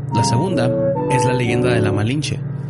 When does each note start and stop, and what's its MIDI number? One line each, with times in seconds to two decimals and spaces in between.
0.11 0.40 41
0.11 0.40 55
0.11 0.40 56
0.11 0.40 77
0.11 0.40 82
0.48 0.90 59
0.48 0.90 64
0.48 0.90 69
0.48 0.90 73
0.95 1.37 31
0.95 1.37 71
0.95 1.37 81
1.44 2.01 41
1.44 2.01 62
1.44 2.01 66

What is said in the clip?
La segunda es la leyenda de la Malinche.